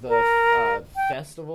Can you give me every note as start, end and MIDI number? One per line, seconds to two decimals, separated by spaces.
0.08 0.75 70
0.96 1.11 79